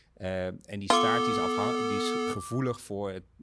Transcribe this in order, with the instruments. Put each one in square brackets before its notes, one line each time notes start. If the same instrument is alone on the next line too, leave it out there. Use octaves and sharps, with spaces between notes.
[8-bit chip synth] B3 A4 [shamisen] F4 [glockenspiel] D6 G7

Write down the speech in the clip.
Uh, en die staart die is, afhang die is gevoelig voor het